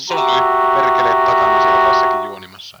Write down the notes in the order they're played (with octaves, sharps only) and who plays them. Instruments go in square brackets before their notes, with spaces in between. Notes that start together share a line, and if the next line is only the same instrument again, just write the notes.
[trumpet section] F#4 G4 E5 A#5